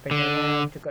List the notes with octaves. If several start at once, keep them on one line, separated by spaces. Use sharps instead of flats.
D3